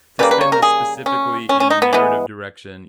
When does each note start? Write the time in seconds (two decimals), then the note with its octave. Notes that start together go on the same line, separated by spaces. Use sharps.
0.19 C#3 G3 A#3 B4
0.31 B4
0.41 C#5
0.52 A#4
0.62 G#4
1.06 C#4
1.49 C#4
1.60 C#4
1.70 D#4
1.82 B3
1.93 E3 G#3 B3